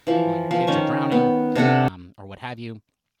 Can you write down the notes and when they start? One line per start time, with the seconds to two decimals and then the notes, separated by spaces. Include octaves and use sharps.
0.07 E3 F3
0.51 F3
0.67 D#3 C#4 C#6
1.12 B3
1.55 C3 D4 A4 F#5